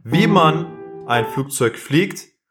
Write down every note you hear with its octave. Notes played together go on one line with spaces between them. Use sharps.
E3
G4
A4